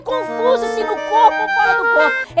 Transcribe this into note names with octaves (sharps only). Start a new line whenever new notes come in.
D#4
A#3
A#3
A4
D#4
D5
D#4
G5
G5
A#4
A#4
C5